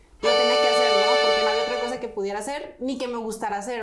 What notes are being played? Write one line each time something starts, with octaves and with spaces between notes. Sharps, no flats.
A4 D5 F#5